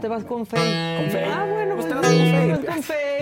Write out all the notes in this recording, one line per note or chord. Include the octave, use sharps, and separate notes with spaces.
E3
E3 B3 D#4 A#4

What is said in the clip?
te vas con fe. Con fe. Ah, bueno, Pues pues, te vas sí, con fe. Te vas con fe.